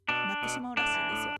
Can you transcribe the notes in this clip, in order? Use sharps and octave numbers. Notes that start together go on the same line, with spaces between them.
B2 D4
B2
A2 D4
E3
A2